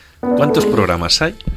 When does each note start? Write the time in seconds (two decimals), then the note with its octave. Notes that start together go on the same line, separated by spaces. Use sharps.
0.23 B3
0.31 D4
0.40 B3
0.50 A3
0.58 G#3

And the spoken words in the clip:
¿cuántos programas hay